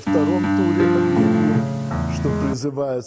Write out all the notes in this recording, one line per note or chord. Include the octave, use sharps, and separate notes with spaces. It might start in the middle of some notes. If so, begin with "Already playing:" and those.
G2
G2
F3
A2
C#3
E2
G#3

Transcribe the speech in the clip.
втором туре объявил, что призывает